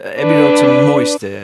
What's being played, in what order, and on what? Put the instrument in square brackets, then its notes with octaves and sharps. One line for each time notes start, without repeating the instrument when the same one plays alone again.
[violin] D4 B4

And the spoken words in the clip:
Abbey Road zijn mooiste.